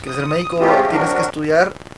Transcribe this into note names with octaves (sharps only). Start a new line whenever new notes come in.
D#6
G#3 A3 C4 C#4 F4 G4
F#3 C4 D4 F#4 A#4